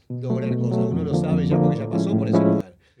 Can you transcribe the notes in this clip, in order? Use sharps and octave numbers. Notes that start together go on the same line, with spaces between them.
B2
F#3 A3
B2
F#3 A3
F2
D3 F3 A#3
F2
D3 F3 A#3
A2
F3 G#3 C#4 E4
A2
F3 G#3 C#4 E4